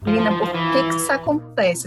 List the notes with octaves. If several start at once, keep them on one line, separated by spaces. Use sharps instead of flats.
F3
F3
F3
F3
E3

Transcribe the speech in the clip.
Irina, por que que isso acontece?